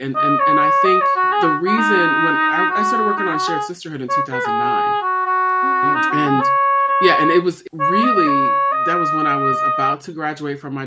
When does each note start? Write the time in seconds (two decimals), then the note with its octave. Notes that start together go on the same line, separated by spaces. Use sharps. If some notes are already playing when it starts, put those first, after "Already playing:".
0.16 D#5
0.40 C#5
0.85 D#5
1.01 C#5
1.16 F#4
1.32 G#4
1.43 F#4
1.66 F#4
1.78 D#4
2.70 F#4
3.17 D#4
3.33 F#4
3.47 G#4
4.09 C#5
4.32 B4
4.45 G#4
5.02 F#4
5.26 F#4
5.95 D#4
6.10 F#4
6.26 G#4
6.41 C#5
6.88 C#5
7.80 C#5
7.92 C#5
8.03 D#5
8.15 D#5
8.27 C#5
8.72 D#5